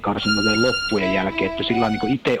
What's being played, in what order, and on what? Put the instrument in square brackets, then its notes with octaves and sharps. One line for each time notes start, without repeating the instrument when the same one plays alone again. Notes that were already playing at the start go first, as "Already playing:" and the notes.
[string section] F6
E4
E4
F#5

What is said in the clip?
karsinnoiden loppujen jälkeen, että sillä niin itse